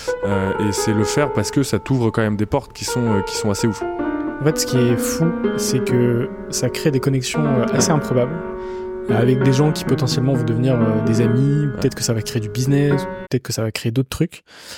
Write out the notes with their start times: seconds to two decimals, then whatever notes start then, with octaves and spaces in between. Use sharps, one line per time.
0.08 B4
0.23 B4
0.31 A#4
0.46 A#4
0.55 A4
0.77 G#4
1.01 G#4
1.24 A4
2.88 A#4
3.06 A4
3.11 A#4
3.35 A#4
3.58 A#4
3.81 F4
3.99 D4
4.04 D#4
4.27 D4
4.51 B3
4.68 B3
4.75 A#3
4.88 C4
4.97 B3
5.22 A#3
5.44 G#3
5.68 G#3
5.78 G3
5.89 F#3
6.00 G3
7.34 A#3
7.45 A3
7.56 G#3
7.67 G3
7.78 F#3
9.09 G#3
9.17 G3
9.41 F#3
9.63 F3
9.87 D#3
10.11 D#3
10.34 D#3
10.73 A#3
10.81 A3
11.05 G#3
11.14 G3
11.22 G#3
12.67 G3
12.91 F#3